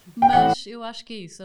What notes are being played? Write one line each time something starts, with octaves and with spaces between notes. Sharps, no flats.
G5
A2 E3 F#5